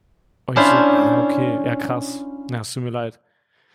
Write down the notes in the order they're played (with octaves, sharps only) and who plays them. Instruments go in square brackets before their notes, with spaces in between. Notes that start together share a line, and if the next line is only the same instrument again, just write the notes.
[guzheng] C#4 D4 E4 F4 C5